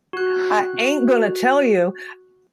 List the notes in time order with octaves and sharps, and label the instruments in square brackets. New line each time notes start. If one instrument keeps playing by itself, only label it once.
[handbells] F#4 F#6